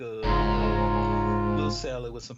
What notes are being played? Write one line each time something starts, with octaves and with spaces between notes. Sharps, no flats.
F#1 G#2 F4 C#5 A#5